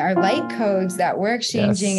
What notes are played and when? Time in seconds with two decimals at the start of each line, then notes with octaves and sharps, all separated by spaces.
0.16 A#2 F4
0.36 A#2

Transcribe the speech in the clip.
Our light codes that we're exchanging yes.